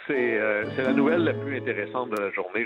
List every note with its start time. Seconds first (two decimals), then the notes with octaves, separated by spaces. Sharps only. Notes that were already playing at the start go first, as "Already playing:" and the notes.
0.14 G#4 A4 B4 E5 F5 A5
0.62 G#2 D3 D#3 D5
0.86 A#3 B3 C#4 E4 G#4 A#4
1.09 A2 G#4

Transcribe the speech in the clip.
euh, c'est la nouvelle la plus intéressante de la journée,